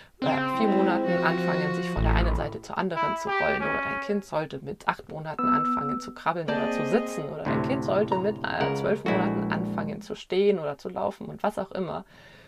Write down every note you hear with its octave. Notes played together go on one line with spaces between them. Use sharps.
C#3 C4
G#3 E4
F3 F#4
A1 A2
E4
G4
C#4
B3 E6
A#3 C4 G#4 D5 D#5 A5 G6
D2 A2 C3
A#5
C#2 G#4 A#4 F#5
A#1 G#3 E4 F#4 A4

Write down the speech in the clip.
äh, vier Monaten anfangen, sich von der einen Seite zur anderen zu rollen oder dein Kind sollte mit acht Monaten anfangen zu krabbeln oder zu sitzen oder dein Kind sollte mit äh, zwölf Monaten anfangen zu stehen oder zu laufen und was auch immer.